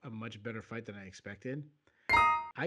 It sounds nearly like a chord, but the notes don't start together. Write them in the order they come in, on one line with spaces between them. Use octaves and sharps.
C7 A#5 D#6